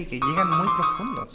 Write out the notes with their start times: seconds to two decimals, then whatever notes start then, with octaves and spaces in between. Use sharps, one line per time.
0.22 C#6 D#6
0.37 D6 E6
0.52 C#6 D#6
0.67 C6 D6
0.82 C#6 D#6